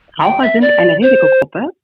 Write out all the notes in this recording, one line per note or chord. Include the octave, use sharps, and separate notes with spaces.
G5
E5
D5
C5